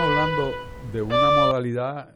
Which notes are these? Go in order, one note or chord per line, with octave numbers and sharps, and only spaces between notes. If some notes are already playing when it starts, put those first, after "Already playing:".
Already playing: B4
D5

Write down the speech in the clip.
hablando de una modalidad